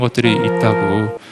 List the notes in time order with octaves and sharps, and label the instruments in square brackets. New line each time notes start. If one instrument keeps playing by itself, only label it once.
[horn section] F3 A#4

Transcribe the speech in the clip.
것들이 있다고